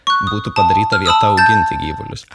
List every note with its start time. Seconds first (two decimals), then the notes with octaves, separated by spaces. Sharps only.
0.07 C#6 F#6
0.27 D#6
0.56 A5 D#6
0.92 F6
1.06 A5 B5 D#6 E6
1.37 A5 G6 A6